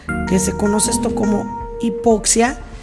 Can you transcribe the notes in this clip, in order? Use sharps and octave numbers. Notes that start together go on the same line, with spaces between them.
D#2 D#3 F#3 A#3 F5
A#4
A#4
A#4
A#2 G#3 B3
A#4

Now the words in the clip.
que se conoce esto como hipoxia